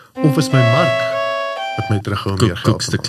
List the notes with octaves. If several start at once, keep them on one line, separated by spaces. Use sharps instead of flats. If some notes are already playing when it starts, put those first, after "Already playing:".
C4
C#5 E5
C#5
G5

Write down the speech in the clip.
of is my mark wat my terughou om meer Koek, geld te te maak?